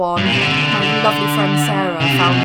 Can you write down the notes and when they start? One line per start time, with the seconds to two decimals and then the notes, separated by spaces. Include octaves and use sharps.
0.17 G2
0.25 A#2
0.33 C3
0.41 D3
0.82 D3
2.00 C#3
2.11 C3
2.27 B2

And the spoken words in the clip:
on. My lovely friend Sarah found